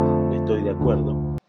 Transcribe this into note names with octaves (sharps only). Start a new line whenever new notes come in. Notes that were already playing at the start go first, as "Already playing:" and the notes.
Already playing: F2 D3 F3 A3 A5
D2 D3 F3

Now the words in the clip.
estoy de acuerdo,